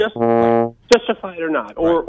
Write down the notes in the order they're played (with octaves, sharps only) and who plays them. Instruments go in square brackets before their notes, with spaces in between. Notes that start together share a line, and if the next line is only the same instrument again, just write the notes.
[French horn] A#2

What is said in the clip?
Just, right. Justified or not, or right.